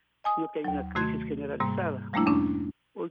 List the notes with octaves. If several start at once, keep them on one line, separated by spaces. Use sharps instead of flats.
D#5 G#5 D#6
D#2 F#3
C3 D#3 A3 F#4 C6 G#6
G#2 C3 G3 A#3
F3 G3 A3 A#3 D4 E4
F2 C3 C#4 D4